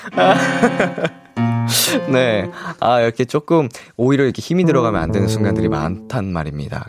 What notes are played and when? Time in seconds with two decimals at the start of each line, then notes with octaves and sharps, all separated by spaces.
0.14 C#3 F3 C4
1.37 A#2
1.87 F3
4.64 E3
4.95 D1
5.09 A2